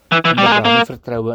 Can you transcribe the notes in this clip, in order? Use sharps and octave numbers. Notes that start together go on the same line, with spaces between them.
E3
E3
G3
A#3
G#3
A#3